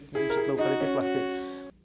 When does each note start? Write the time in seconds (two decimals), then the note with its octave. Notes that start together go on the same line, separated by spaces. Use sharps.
0.15 E4 G#4
0.30 A#4
0.37 G#4
0.58 D#4 F#4
0.80 C#4
1.02 F#4